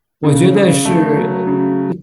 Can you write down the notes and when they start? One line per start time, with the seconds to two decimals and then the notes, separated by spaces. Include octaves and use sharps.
0.24 C#3
0.55 C#3
0.85 A3
1.16 F#3
1.47 C#3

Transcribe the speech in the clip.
我觉得是